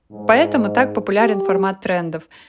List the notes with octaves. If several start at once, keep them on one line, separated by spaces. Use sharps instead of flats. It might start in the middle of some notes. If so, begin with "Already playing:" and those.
G#2
G4